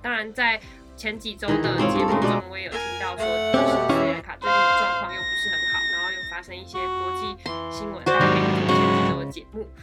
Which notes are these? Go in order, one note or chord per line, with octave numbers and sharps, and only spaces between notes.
D#3 E3 D#4 G#4
B2
G#2 C4 F4 C#5
G2 A4
C#3 G#3 A3 A#4
B2 G#3 D5 D#5
A#4 G#5
A3 E5 F#5
B2 C4 C#4 G4
E3 C#4 E4 C#5
C5 F5
A#6
F#4
E3 C6
F#4 C5 D5
G#2 D#3 F#3 G3
C#3 G#3 F#4